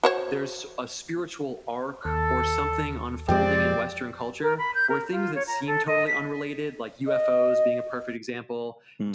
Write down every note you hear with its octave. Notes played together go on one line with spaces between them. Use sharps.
F#4 C5 C#5
D#2 A4
F2 F3 G#3 C4 G4 D5 G5
A#4
B5
G6
A#4
F4
C#5
A#5
A4
D#5
B6
D#5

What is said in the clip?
there's a spiritual arc or something unfolding in Western culture where things that seem totally unrelated, like UFOs being a perfect example, Mhm.